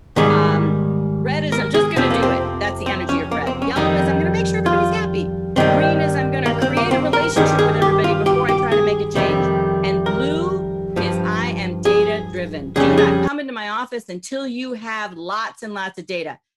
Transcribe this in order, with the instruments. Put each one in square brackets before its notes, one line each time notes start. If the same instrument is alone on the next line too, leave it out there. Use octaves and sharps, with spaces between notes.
[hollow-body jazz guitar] G#2 D#3 G3 G#4
A#4
G#4
F2 C3 F3 C4
A#3
C4
C4
C#4
A#3
C4
C#4
F2 D#3 G3 D#4
F4
G2 D#3 G3 C4
A#3
C4
A#3
C4
A#4
G2 D#3 G3 G#4
G#4
G4
F4
G4
G4
G#4
F2 C3 D#3 G3
A#4
G2 F3
G#4
F2 C#3 G3 G#4
G#4